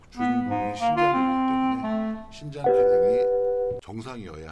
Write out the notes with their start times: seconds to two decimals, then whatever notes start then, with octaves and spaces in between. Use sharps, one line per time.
0.17 B3
0.49 G#2
0.81 A#3
0.96 F4
1.13 C4
1.83 A3
2.64 G4 B4 F#5